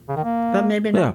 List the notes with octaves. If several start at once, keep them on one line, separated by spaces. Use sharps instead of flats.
C#3
D#3
A#3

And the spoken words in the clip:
but maybe not.